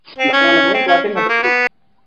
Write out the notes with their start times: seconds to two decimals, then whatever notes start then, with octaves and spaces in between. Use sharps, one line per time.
0.18 C4
0.32 C#4
0.74 C4
0.87 C#4
1.15 A3
1.29 A#3
1.42 B3